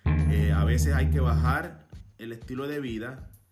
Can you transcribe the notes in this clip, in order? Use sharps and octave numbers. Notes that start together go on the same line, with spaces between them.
D#2 D3 D#3